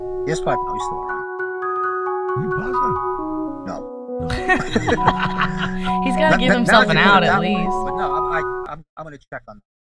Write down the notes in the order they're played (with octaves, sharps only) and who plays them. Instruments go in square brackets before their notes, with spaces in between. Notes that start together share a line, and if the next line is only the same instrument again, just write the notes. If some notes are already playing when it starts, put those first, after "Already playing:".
Already playing: [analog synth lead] F#4 [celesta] D#5 G#5
[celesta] F#5 B5
B5
G#5 C#6
C#6 F#6
[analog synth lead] F#4 [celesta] C#6 F#6
[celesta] D#6 G#6
D#6
C#6 F#6
G#5 C#6
C#6 F#6
C#6 F#6
B5 D#6
G#5 C#6
[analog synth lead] D#4
C#4
B3
B3
F#4
D#3
[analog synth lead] F#3 [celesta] F#5 B5
[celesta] F#5 B5
F#5
D#5
C#5
C#5
[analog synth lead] G#3 [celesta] D#5
[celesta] C#5
C#5 F#5
C#5 F#5
C#6
[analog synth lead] F#4 [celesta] F#5 B5
[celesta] G#5 C#6
B5 D#6
C#6 F#6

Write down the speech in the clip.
Gas pipe, no, he's still around. Are you positive? No. No. He's got to give himself an that you put out at that way. least. But no, I, I, I'm, I'm going to check on.